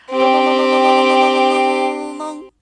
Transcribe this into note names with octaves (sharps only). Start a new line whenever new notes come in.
C4 G4